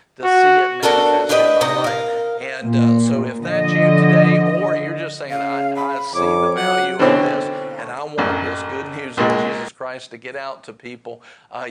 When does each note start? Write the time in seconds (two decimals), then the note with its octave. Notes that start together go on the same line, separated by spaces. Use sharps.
0.24 F#4
0.83 B3 D4 F#4 A4 A#4
1.29 D4 E4 G4 B4 D5 D#5
1.61 C3 D#4 D#5 A#5
1.84 A#4 F5
2.64 A#2
3.44 D3 F3 D#5
5.30 C#3 F5
5.76 B5
6.15 F2 C#5 D6
6.57 F#3 F#5
6.99 B2 D3 E3 C4 C#4
8.18 A1 F#2
9.17 A#1 A#2 G#3